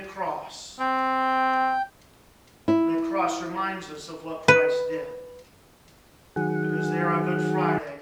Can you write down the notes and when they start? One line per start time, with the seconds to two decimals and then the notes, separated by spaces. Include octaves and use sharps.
0.80 C4 G5
2.68 E4
4.48 B4
6.36 D#3 F#3 G#4 F#5